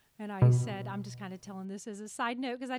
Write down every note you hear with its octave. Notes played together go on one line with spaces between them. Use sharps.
B2